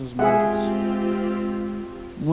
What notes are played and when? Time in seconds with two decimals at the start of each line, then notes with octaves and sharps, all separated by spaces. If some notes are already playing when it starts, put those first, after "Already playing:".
0.19 G#3 C4 F4 G4 G#4 E5 F#5